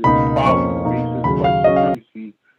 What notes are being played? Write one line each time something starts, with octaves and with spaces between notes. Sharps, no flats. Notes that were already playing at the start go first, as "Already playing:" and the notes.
C#2 B2 A#3 D#4 B5
F2 F3 A#3 C#4 C#6
B2 A#3 D#4
D#2 C#3 F#3 B5
F5
C#3 F#3 C#4 D#5
F5